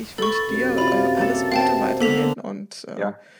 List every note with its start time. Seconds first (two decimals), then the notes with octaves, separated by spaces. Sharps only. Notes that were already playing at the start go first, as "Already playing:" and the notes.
0.18 A4 B5 C#6 A6
0.48 F#2 C3
0.78 F4 F5 B5
1.17 A#3 A4
1.52 C4 F5 G5 A5
2.01 D3 A#3 B3 A4 B6 F7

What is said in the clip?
Ich wünsche dir äh, alles Gute weiterhin und äh, ja.